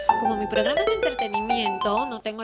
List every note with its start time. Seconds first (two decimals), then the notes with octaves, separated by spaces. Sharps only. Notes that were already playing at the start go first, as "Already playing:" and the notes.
Already playing: D5
0.09 A5
0.25 G5
0.56 C5
0.66 D5
0.77 E5
0.87 A4
1.03 B4
1.19 G5
1.34 A5
1.49 F#5 G5
1.66 A5
1.81 C6
1.97 A5